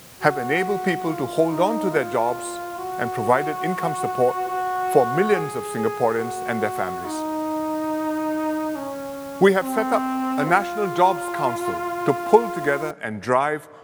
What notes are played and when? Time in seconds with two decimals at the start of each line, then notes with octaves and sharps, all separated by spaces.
0.21 F#4
1.07 F4
1.50 D#4
1.92 F4
2.78 F#4
4.48 F#4
5.34 G#4
5.77 G#4
6.19 F#4
7.05 D#4
8.76 C#4
9.61 C4
10.47 F4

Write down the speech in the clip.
have enabled people to hold on to their jobs and provided income support for millions of Singaporeans and their families. We have set up a National Jobs Council to pull together and drive